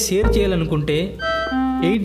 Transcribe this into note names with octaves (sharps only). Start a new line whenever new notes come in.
A1 A#4
E5 G6
C4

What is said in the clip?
షేర్ చేయాలనుకుంటే eight